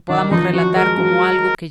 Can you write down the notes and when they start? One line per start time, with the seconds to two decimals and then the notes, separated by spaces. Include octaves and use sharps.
0.09 D#3 D4
0.31 F3 D#4
0.53 F#3 F#4
0.75 G#3 A#4
0.97 F#3 A#4